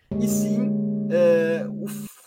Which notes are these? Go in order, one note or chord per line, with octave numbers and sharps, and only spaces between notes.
D3 G#3 A#3 G4 G#4 C#5